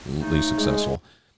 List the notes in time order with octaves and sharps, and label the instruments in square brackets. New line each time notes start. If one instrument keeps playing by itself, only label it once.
[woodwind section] C#3 A3 D#4
[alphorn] G#3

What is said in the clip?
successful.